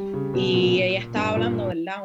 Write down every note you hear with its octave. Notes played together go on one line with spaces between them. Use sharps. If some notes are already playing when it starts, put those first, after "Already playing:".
Already playing: G3
C#3
B2
A#2
G2
A#2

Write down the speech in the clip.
Y ella estaba hablando, ¿verdad?